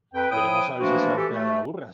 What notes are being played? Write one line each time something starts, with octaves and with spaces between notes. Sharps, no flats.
F2 B4 G5
F3 E4 C#5 G5 D#6
E3 F3 A3 A#3 D4 F#4
E3 G4 A4
A3